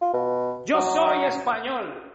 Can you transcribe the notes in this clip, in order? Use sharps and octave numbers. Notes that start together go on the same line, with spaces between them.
F4
B2
F#3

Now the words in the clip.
yo soy español,